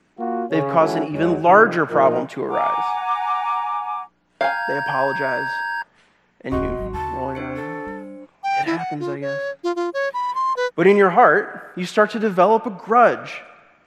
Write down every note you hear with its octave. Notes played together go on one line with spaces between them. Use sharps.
A#3 F4 F#4
C#3 C#4
E3 G#3 C#4 E4 F#4 A4
E2 F#3 G#3
C3 D#3 D#4 F4
A#2 F3 D#4 A#4
F#5 G#5 A#5 D6
F5 G#5 A#5 G6 G#6
D1 F2 F#4 D#5 C6
G#1 F#3
D#2 A5
D4 C5 C#7
A4
G3
G5
E4
F#5
F4
C#5
F4
F4
C#5
B5
C6
B4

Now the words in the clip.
they've caused an even larger problem to arise. They apologize, and you roll your eyes. It happens, I guess. But in your heart, you start to develop a grudge.